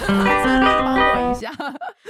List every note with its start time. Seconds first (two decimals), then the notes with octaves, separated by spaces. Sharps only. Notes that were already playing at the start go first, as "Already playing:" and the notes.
0.09 G3
0.26 D4 G4 B4
0.44 C4
0.62 G4 B4 D#5
0.79 C4
0.96 G4 B4 D#5
1.15 B3